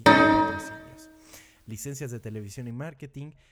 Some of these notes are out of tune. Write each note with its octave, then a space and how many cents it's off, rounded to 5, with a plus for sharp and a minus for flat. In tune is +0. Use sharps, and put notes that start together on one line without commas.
D#4 +25